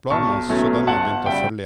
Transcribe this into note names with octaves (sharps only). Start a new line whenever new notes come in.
B1 A5 C#6
B2 F#3 A3 C#4
G1 F#5 A5
C#3 G3 E5 G5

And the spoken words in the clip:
planen hans, så den har jeg begynt å følge